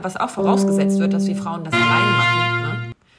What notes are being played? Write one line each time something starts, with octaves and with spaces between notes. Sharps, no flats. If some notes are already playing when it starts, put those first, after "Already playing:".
G3
A#2 F4